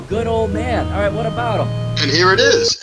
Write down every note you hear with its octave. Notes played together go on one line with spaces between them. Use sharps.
E2 G#2 G#3 B4
D#4
D#3 G#3 D#5
A#2 D#3 F3
G#2 A#4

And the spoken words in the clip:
Good old man. All right, what about him? And here it is.